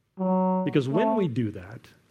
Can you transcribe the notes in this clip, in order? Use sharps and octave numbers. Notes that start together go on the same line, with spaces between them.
F#3
A3